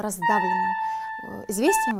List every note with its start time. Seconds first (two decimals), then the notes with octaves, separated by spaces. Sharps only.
0.22 A#5
0.30 A5
1.67 A5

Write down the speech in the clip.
раздавлена э, известием,